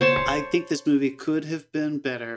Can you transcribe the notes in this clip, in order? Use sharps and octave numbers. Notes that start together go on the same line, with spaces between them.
C5 C#5 A5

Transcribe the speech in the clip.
I think this movie could have been better.